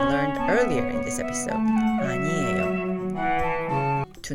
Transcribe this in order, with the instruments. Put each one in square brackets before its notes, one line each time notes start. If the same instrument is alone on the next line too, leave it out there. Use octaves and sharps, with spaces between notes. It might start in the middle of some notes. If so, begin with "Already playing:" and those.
Already playing: [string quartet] C#4
[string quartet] B3 [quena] A5
[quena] E5
C#5
[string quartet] B3 [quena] C#5
[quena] E5
[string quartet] A3 [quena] A5
[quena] A5
F#5
C#5
[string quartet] F#3 [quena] E5
[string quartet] E3 [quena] F#5
[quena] A5
[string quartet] C#3 [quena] A5